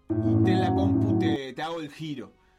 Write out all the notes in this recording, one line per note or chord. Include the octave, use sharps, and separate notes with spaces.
A2
A1
F#3
A1
A1
A2
F#3